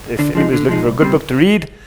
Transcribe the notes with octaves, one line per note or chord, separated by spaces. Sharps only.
D3
F3 G#3 D#4
D3
F3 G#3 D#4
C2
C3 G3 C4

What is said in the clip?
if anybody's looking for a good book to read,